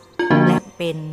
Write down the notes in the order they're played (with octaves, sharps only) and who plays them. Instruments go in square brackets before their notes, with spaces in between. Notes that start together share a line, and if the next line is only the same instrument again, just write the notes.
[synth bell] F4
D3 F3 A#3 D4 F#4